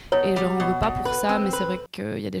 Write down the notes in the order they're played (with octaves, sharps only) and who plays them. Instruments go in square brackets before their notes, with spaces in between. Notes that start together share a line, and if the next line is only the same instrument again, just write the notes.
[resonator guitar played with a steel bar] B2 [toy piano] C#5
[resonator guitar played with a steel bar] G3
B2
B2
B4
C4
B4